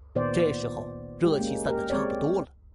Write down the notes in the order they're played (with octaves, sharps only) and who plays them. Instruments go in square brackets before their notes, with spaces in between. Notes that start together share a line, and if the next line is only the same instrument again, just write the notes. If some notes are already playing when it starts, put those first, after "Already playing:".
[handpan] A#2 D#3 B3 C5 D5
G#3 G4
G#3 A#3 C#4
G4 A#4
G#3 C4 C#5 D5